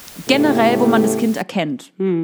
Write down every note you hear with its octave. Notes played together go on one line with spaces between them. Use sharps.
A2 C#3 A3 B3 G4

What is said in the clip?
generell, wo man das Kind erkennt.